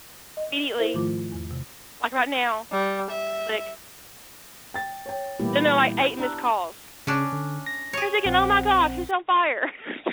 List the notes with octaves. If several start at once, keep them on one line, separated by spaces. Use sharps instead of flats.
D#5
E4 A4 A#4 C5 E5
G#2 D#3 F3 A3 F4 D6
E2
E2 C3
G3
E5
G5 A6
C#5 G5
A#2 E3 G3 B3 E4 G4
D4 A#5 E6 F#6
C#3 C#4 D4
D3
A#6
G#4 C#5
A#1 C4 F#5